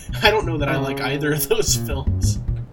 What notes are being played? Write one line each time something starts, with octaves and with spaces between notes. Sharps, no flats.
B2
A#2
B2
C#3
D#3
C#3
B2
A#2
E2
F#2
G#2
A#2
A#2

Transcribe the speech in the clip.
I don't know that I like either of those films.